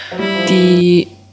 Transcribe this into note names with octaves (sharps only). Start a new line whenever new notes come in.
F#3
G3 E4
F3
E3